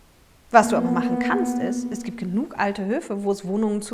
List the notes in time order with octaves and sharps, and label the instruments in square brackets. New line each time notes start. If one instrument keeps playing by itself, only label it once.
[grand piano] A#3 [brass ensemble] B3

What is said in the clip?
Was du aber machen kannst, ist, es gibt genug alte Höfe, wo es Wohnungen zu